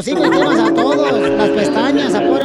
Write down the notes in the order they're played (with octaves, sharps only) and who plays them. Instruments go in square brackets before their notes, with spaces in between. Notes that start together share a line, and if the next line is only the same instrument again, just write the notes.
[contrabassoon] F#3
[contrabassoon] E3 [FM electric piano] F#4
[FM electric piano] F#4
[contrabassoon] D3
[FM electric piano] E4
[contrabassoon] C#3
C#3
[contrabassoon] B2 [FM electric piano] D4
[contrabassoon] C#3
B2
C#3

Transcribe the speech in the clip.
hocico y quemas a todos. Las pestañas, a pobre